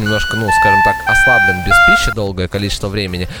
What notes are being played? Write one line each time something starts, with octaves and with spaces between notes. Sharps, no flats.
F#6
A5
G5
F5